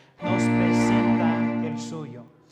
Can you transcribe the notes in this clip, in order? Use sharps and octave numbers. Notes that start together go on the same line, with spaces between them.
A#2 D4